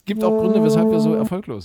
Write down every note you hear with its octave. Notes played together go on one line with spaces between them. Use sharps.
A3